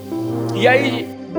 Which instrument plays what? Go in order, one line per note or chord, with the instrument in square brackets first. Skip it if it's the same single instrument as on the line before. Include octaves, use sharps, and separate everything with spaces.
[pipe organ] A#2 [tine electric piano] E4